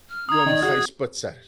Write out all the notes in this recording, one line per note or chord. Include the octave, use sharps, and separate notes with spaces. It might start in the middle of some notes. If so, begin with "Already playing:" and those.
F6
A#5 D#6 G#6
D#3 D5
F#4 G#4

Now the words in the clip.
oom Gys Spitzer.